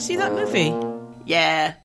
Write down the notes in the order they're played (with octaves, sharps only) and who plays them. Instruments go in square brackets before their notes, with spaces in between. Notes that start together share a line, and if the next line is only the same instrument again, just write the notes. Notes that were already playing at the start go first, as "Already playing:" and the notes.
Already playing: [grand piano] B2 A#3 D4
[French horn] G#2
A#2